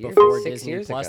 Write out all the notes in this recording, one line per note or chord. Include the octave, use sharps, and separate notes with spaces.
G#4 C6